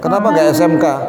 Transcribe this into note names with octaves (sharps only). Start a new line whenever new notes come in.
B3
G#3
D4
E4
D#4